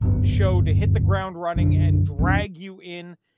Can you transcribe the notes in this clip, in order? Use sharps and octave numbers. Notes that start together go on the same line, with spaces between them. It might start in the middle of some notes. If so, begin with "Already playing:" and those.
D1 G1 F#2 B3
B1 F#2 D3
B1 E2 G2 C3